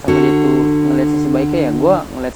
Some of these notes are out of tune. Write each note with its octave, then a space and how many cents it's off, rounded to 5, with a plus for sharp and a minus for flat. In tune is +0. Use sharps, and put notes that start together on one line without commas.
D3 +25 F#4 +0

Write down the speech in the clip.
sama dia tuh ngeliat sisi baiknya ya gue ngeliat